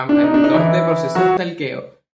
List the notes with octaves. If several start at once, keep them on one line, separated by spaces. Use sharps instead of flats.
D4
D#4
D4
D#4
E3 E4
F#3 F#4